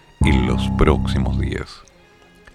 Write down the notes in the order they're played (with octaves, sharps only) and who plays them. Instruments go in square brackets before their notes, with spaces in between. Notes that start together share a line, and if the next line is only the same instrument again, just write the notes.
[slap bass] C2 G2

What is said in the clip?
en los próximos días.